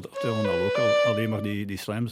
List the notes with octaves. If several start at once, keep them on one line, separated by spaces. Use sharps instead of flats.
C#5
B4
D5